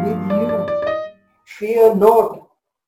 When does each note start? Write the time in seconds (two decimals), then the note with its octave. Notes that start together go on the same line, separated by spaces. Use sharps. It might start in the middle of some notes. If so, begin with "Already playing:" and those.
Already playing: G2 F3 A#3 F5
0.30 D5
0.49 D5
0.68 D5
0.82 D5
0.87 D#5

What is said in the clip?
with you. Fear not.